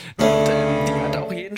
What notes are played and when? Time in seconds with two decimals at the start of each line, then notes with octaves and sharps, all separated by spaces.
0.19 D2 G2 C#3 A3 C#4 D4